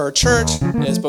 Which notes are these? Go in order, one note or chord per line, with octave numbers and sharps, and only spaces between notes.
D#2 B2 E3
D#2
C#3 E3 F3
D3 A#3
F3 A3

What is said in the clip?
our church. Er ist bei